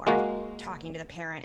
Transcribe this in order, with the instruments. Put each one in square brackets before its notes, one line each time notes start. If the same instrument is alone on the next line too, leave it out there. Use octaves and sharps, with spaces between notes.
[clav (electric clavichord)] G#3 A#3 F#4